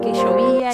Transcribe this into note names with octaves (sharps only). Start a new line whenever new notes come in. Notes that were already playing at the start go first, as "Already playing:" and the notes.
Already playing: A#2 G3
C5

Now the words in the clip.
que llovía